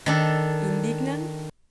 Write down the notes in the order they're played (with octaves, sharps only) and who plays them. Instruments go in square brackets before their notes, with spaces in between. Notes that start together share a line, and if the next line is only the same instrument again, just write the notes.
[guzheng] D#3 D4 A4